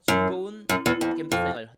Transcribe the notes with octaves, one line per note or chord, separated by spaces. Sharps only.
F#2
F#2
E2
F2
F2